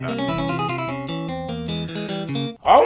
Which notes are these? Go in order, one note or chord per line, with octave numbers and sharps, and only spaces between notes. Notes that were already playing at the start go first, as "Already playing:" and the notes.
Already playing: C3
C2 A#3
C#4
E3 E4
C#4
C3 F4
G#4
C3 F4
E4
C3 C#4
E3 C#4
E2 C4
E2 A#3
E3 G#3
E3
G#3
E3 G3
C#3
A#3